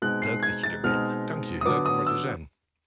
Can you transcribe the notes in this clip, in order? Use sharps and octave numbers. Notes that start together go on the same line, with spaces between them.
B2 G#3 C4 D#4 F#6
C7
G#6
A6
B2 G#3 C4 D#4 F6
D#6
D3 F#3 B3 D6
D#6
E6